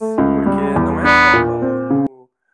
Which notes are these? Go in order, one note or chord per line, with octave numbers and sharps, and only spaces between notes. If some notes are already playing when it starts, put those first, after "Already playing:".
Already playing: A3
C#2
G3
E2
B3 D4
A#2
C4
C#3